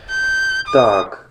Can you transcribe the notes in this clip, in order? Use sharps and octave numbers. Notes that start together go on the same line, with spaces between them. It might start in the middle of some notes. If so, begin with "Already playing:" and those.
G6
D#6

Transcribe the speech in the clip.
Так.